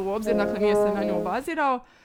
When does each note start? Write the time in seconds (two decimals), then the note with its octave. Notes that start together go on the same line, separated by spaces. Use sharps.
0.24 F#2 F3 G#3
0.60 G#3
0.96 G#2 F3 G#3